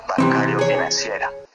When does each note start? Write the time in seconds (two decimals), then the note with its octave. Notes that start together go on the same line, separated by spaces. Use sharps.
0.18 C3 E3 C4
0.59 G#4 C#5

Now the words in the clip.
bancario financiera.